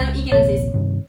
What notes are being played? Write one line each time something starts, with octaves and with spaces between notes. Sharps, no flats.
C#2
A#1 D#2 C3 C#5
G2 C3 D#3